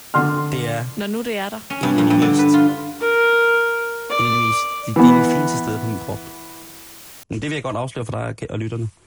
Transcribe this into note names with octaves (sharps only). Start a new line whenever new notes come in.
D3 C6 F6
C#4
G2
F2
G2
D3
B4
F4
A#4
D5
E3 B3